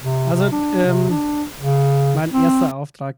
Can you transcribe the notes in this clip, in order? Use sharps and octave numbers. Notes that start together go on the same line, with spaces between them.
C3
C3
D4
C3
D4
C#3
C4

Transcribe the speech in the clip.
also ähm, mein erster Auftrag.